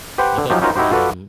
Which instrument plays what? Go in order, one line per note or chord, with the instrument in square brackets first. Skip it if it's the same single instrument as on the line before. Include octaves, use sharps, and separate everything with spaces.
[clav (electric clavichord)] G4 B4 C5 F#5 G5
D3
F3 F#3 D#4 F4 G4
C#4 D#4 F4 F#4 A#4 C5
D#4 E4 F#4 G4 C5
F4 F#4 A4 B4 D5